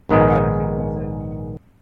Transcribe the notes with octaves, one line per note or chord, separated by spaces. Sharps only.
A#1 G#2 D#3 G#3 B3